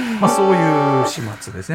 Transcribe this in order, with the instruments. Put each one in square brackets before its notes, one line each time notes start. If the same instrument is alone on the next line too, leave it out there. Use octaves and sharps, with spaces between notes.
[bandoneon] C#4 G4 A4 D5